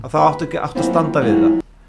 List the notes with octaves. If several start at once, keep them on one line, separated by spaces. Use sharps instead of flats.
B4
F#3 A#3 C4 C#4 E4 F4
E3 F#3 G#3 F4 F#4